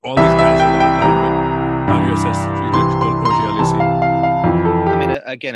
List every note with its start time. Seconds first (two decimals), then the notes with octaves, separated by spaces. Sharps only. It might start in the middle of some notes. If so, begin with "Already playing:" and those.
0.17 C2 C3 E3 E5
0.39 E5
0.60 G5
0.80 G5
1.02 C2 C3 E3 A#5
1.88 G2 E3
2.73 C2 C3 E3 C6
3.01 C6
3.25 C6
3.30 A#5
3.59 C2 C3 E3 A5
3.80 F5
4.02 F5
4.23 F5
4.44 F2 E3
4.65 A4
4.87 G4